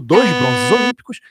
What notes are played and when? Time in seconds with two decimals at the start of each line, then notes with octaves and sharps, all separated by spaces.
0.13 B3